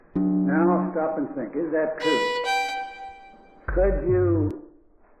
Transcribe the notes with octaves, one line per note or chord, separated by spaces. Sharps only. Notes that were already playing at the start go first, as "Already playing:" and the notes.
F#3 D4
B4
G5
F#1
G2